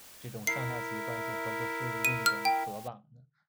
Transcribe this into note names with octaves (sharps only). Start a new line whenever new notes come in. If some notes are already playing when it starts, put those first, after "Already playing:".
E4 A#4 E5 C7
D#7
F6
G5